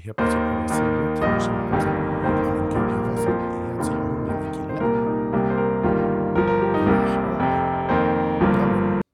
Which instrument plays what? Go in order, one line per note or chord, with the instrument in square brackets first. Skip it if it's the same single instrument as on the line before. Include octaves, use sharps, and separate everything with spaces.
[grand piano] D#2 D#3 A#3 C5
D#2 D#3 A#3
A#1 A#2 G3 A#3 D#5
G1 F2 D#3 G3 A#3
G1 F2 D#3 A#3 C5
A#1 A#2 G3 A#3
A#4
F2 F3 A#3 C5
F1 D#2 D#3 A#3
C2 C3 D#3
C5
C2 A#2 G3 A#3 A#4
D#4
C2 C3 G3 A#3
C5
A#4
G1 G2 D#3 G3 A#3 F4
G1 G2 F3 A#4
A#4
G4
D#4
C2 C3 G3 A#3 A#4
F1 F2 C3
F2 D#3 A#3 C5
G1 G2 F3 A#3